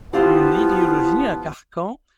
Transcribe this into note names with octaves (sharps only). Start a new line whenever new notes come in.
F3 B3 C4 E4 F4 G4 C5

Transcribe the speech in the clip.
une idéologie, un carcan